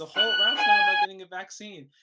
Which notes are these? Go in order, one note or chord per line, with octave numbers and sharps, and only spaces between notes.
F#6
G#5